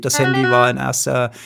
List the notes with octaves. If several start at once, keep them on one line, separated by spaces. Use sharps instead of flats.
D4
F#4
G4
F#4